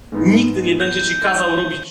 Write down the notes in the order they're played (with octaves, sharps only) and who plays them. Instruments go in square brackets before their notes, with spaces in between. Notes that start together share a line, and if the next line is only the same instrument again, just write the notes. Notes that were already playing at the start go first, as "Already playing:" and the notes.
[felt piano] G#2 B3 D#4
[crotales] G6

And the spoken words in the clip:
Nigdy nie będzie ci kazał robić